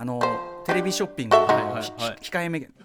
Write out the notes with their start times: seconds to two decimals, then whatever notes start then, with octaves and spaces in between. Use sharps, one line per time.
0.21 F3 C5
0.69 D4 G4
1.31 F#4 A4 E5
1.49 D#4 F4 F#4